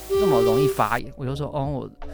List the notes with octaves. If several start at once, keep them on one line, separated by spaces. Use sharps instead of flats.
G4